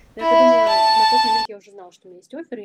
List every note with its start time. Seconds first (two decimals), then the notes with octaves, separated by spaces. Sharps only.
0.20 E4
0.68 A5